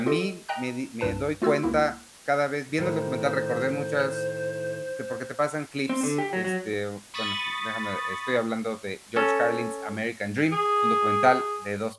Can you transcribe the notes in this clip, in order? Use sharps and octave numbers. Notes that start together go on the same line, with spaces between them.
F4 G4 A4 D#5
D#5 G5 A#5 F#6
C2 G2 B4 A5
A3 F4 F#4 E6 G#6
C#2 A#3 E4
A2 D#3 C5
C4
D3
G4
F#3
F#3
B5 C#6 D#6 A6
C#4 A4
G#4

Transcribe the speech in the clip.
mí me, doy cuenta cada vez, viendo el documental recordé muchas, porque te pasan clips, este, bueno, déjame, estoy hablando de George Carlin's American Dream, es un documental de dos